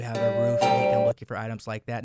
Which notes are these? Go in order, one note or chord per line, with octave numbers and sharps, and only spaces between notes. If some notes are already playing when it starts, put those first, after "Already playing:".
G3
D2 E3 G3 G5 A#5